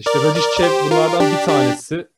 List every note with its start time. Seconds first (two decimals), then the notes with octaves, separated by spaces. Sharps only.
0.06 A#4 D5
0.35 A#4 D5
0.57 D5
0.63 G4 C5
0.91 F4 A#4
1.20 D4 G4
1.48 D4 G4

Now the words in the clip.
İşte Radishchev bunlardan bir tanesi.